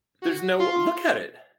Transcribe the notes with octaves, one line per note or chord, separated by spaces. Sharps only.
F#4
F4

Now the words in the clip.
There's no look at it.